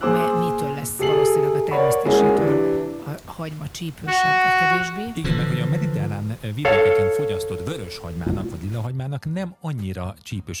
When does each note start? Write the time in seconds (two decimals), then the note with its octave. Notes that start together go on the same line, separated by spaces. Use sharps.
0.01 A#2 G#4 C5 D6 E6 F#6
0.99 C3 G#4 A4 C7 F#7
1.71 A#4 C#5 D5 F#5 B5 C#6
2.05 G#3 A#3 C#4 E4 F#4 G#4
2.35 C3 E3 D4
4.07 F#4
5.24 D3 E3 F3
6.65 A4 C#5 F5